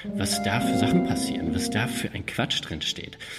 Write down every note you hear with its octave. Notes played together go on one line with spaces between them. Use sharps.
G3 G#3
F5
F#3 A#3 C4 F5
B3 E4
A#3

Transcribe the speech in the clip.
was da für Sachen passieren, was da für ein Quatsch drin steht.